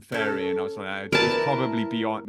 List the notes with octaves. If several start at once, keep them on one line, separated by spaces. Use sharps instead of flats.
C#4 A4
E4 A#4 B4 D5 A5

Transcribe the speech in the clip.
ferry, and I was like, "No, it's, it's probably beyond.